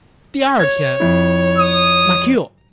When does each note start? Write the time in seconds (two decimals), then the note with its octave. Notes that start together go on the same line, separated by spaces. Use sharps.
0.59 C#5 G#6
1.00 F2 E4
1.58 D#6